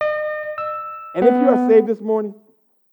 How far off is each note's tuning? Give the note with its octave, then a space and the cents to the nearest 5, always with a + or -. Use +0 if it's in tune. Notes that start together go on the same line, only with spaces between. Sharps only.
D#5 -40
E6 +0
B3 +15